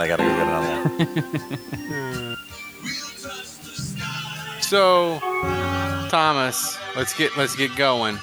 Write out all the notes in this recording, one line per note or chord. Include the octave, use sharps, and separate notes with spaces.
C4 F4 A5
C3 D#3 G3
F#4 G#4 C#6
F#2 D#3 F3 C#4